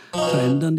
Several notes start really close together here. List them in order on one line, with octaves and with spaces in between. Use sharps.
F3 D#4 C#4 B2